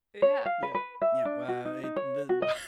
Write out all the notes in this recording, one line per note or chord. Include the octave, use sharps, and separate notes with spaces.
C#5
F5
B4
B4
E5
D4
F#4
D#4
D#4
C#5
F#4
D#5